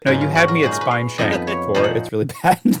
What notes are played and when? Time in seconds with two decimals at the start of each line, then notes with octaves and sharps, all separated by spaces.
0.07 G#2 F#3 B3 D#4 F4
0.21 F4
0.35 F#4
0.48 A#4
0.63 A#2 G#3 D#4 F#4
0.72 A#4
0.81 B4
0.91 F5
1.18 F2 F3 B3 D#4 D#5
1.32 B4
1.47 C#5
1.75 A#2 F3 A#3 D#4 D#5
1.84 F#5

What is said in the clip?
No, you had me at Spineshank for it's really bad.